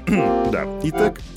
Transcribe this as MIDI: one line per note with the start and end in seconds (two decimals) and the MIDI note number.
0.14 0.49 58
0.14 0.49 60
0.14 0.49 65
0.14 0.49 67
0.52 0.84 55
0.93 1.07 38
0.93 1.07 53
0.93 1.07 64
0.93 1.07 67
0.93 1.07 77
0.93 1.07 78